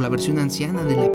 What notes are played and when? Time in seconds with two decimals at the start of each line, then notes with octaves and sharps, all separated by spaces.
0.03 F#1 F#2 D#3 F#4
0.74 B4
0.85 A4
0.97 G3 G4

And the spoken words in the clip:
la versión anciana de la